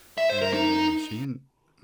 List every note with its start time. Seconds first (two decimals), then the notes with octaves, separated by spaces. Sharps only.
0.18 E5
0.30 C5
0.42 A#4
0.54 D#4